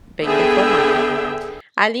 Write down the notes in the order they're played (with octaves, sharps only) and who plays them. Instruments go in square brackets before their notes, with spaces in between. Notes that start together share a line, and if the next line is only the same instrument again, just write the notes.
[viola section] D3 B3 G#4 E5 G5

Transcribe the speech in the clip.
bem deformado. Ali,